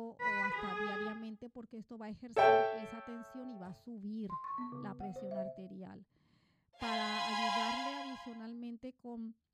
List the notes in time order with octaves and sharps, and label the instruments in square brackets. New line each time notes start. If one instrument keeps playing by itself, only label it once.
[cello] B4
G#4
[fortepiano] A4 C#5 E5 G5
[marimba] C6
C#6
B3
C#3
F#5
C5
E5
[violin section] F5 G#5 B5 C6 G#6